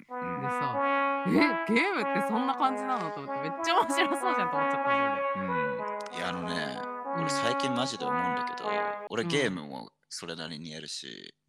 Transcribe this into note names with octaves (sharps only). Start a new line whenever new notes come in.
B3
B3
C#4
E4
C#4
B3
G#3
C#4
E4
C#4
B3
C#4
C#4
C#5
B4
G#3
B3
G#3
B3
C#4
B3
G#3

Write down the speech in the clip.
うんでさ、えゲームってそんな感じなのと思ってめっちゃ面白そうじゃんと思っちゃったんだよね。うん。いや、あのね、うん俺最近マジで思うんだけど、俺うんゲームもそれなりにやるし、